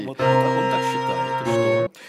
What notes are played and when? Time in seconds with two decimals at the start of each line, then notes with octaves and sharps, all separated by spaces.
0.19 C3 A#4
1.45 A#2 C#5